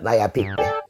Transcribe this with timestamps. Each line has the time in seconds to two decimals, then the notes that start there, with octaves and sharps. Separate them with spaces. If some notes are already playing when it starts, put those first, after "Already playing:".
0.39 G2
0.58 A4 D5 G5 G#5